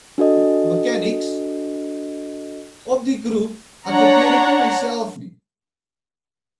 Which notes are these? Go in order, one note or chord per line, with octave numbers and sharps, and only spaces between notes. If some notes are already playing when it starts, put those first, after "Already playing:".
D4 F#4 A4 D#5
D4 C#5 F#5 A#5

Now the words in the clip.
mechanics op die groep adverteer ek nie myself nie.